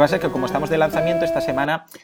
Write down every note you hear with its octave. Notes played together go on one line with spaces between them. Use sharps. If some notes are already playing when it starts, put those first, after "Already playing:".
E3
F#3
F#3
G3
E4